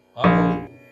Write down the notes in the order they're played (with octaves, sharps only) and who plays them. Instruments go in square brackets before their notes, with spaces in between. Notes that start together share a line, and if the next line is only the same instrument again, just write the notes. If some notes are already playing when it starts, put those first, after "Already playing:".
[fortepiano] A#1